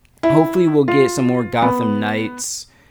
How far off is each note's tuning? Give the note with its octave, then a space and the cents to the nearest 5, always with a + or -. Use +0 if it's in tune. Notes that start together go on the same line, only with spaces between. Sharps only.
E4 -5
F4 +10
B3 +5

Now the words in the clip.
hopefully we'll get some more Gotham Knights